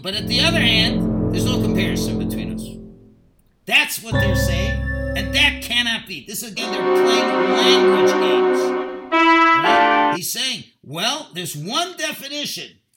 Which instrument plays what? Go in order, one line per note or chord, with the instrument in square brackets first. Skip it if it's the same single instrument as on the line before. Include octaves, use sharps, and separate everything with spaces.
[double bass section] F1 A2
[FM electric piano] C2 G#2 C4 C#5 A6
[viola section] G3 C4 D4 D#4 F#4
[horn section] E4
A3 D4 F4 G4